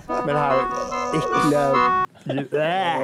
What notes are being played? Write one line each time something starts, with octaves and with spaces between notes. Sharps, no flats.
B3
B3
F#4 C6 E6
B3
B3 C6 E6
F#4
B3 D6 F#6
B3
F#4 C6 E6